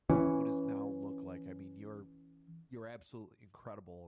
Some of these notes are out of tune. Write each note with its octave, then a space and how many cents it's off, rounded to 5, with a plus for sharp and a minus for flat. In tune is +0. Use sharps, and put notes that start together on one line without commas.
E3 +0 C#4 -5